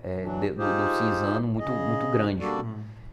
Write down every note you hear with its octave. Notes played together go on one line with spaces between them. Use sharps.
E3 F#3 D4
D#4 F4 G4 G#4 C5
C#3 G#4 D#5
G3 A#3 D4 F#4 A4 D5